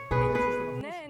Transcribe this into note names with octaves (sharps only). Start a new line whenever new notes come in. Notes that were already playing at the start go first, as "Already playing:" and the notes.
Already playing: C#5
B2 G#4 B4
G#4 B4